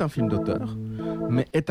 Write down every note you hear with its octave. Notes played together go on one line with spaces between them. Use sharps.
E3 A3 E4
A2
E3 A3 E4